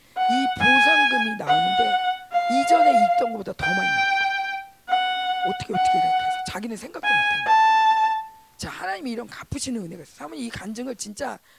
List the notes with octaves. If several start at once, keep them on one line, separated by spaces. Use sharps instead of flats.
F#5
G#5
F#5
F5
G5
F#5
F#5
G#5
A5